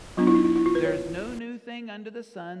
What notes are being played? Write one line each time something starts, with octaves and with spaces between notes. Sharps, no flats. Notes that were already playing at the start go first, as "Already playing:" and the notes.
F#3 B3 D4 F4
E4
D#4
E4
E4
F4
B4
C#5